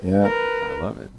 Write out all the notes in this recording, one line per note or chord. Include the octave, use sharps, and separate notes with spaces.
A#4 B4